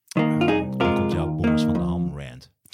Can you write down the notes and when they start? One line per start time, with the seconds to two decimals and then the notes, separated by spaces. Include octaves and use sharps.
0.17 D#3 A#3
0.41 F4
0.48 C2 D#4 G#4
0.80 C3 G#3 F4 A#4
1.12 D#2
1.44 D#3 A#3
1.75 F2